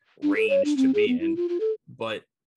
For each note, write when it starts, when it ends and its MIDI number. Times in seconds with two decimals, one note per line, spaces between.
0.23 0.34 62
0.36 0.49 69
0.50 0.62 73
0.65 0.76 62
0.77 0.91 60
0.95 1.05 68
1.08 1.16 59
1.20 1.36 64
1.37 1.47 65
1.49 1.58 65
1.60 1.71 69